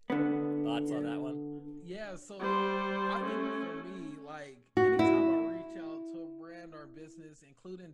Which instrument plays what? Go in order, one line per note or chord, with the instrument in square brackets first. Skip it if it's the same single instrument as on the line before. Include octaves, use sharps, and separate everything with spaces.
[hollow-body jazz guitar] D3 B3
[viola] G3 C5
A3 C#4
[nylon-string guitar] F#4
E4